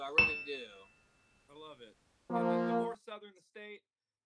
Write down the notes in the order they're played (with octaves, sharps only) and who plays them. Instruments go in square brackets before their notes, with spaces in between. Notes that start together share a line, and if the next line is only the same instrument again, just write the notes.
[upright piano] E7
[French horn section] F3 A#3